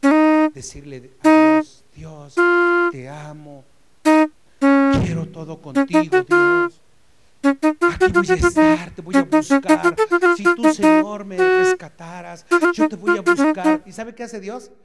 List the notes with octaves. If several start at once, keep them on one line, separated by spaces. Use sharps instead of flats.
C#4
D#4
D#4
F4
D#4
C#4
C#4
D#4
F#4
F4
C#4
D#4
F4
F#4
F4
F#4
F4
D#4
C#4
D#4
C#4
D#4
F4
A4
F4
F#4
F4
F4
D#4
D#4
F#4
F4
D#4
F4
D#4
F4
F4
C#4
D#4
D#4